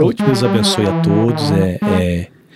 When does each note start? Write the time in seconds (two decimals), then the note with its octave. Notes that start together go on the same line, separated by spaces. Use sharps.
0.19 G#3
0.33 G3
0.44 G3
0.55 G#3
0.65 G3
0.73 F#3
0.83 E3
1.28 D#3
1.40 D3
1.51 E3
1.82 G#3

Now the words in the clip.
Não, Último? Deus abençoe a todos. É, é,